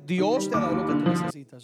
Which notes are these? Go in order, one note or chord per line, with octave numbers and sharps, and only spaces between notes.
D#3
G3
D#2 D6
D#2
D3
F3